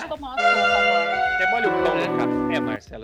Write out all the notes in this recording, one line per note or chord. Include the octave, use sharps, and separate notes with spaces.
G#3 B4 D5 F5
F#5
E3 F#3 E4 F#4 C5 D5
B2 D4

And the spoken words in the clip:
de tomar uma sopa agora. Você molha o pão Pois é. no café, Marcelo?